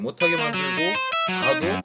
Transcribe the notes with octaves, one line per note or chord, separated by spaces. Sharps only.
B4
A#3
F#3
D#4
C5
E5
F#3
D#4
F#2